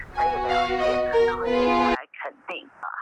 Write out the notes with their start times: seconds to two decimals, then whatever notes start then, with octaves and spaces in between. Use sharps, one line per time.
0.15 B3 F#4 G#5
0.48 F5
0.80 D#5
1.13 A#4
1.46 B3 F4 G#4 B4